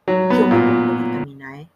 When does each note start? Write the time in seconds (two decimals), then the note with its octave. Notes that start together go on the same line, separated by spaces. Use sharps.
0.08 F#3
0.30 B3
0.51 A#2